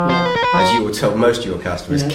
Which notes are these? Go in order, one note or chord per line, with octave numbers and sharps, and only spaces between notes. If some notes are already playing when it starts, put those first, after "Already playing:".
Already playing: F3
C5
B4
A#4
B4
F3
F#3 A#4